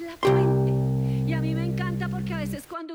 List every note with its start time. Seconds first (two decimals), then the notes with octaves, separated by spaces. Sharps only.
0.23 C2 G4 C6